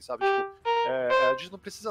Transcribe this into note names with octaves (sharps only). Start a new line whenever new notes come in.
G4
A#4
C5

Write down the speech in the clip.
sabe? Tipo, é, a gente não precisa